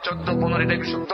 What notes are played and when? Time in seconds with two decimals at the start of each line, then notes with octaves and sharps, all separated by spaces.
0.11 E2
0.26 B2 G3 B3 E4
0.40 E2
0.55 B2 G3 B3 E4
0.70 B2
0.85 B3 E4